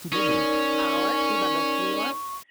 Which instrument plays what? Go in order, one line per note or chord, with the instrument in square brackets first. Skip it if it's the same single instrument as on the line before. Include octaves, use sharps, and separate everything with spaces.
[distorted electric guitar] C#4 [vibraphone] D#4 A#4 D5 [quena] C#6